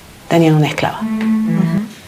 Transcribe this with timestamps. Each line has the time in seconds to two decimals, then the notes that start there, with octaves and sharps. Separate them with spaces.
1.00 A3
1.45 E3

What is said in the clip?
Tenían una esclava.